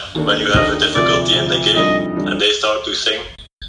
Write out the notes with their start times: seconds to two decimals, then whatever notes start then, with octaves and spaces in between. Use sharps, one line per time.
0.15 D#2 D#3 A#3 D4 A4
0.55 D#2 D#3 A#3 D4 A4 D#5
0.95 D2 C3 F3 D5
1.35 D2 C3 F3
1.76 F2 D#3 G3 D4 A4 D#5
2.16 D#3 G3 D4 A4